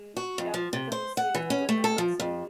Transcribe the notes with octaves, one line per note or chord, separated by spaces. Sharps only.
F#4
F2
F3
C3
C5
F#5
E3
C#4
A3
A4
F3
F2